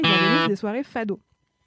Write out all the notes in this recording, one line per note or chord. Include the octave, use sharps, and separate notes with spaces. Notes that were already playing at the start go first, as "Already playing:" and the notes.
E3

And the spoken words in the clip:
ils organisent des soirées fado.